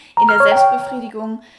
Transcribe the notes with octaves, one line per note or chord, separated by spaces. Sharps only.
A#5
F6
C#5
G5